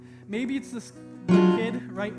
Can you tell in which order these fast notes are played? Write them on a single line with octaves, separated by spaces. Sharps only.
F#3 F4 G#3 D4